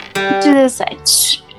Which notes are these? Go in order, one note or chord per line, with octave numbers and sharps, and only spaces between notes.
G3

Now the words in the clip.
17.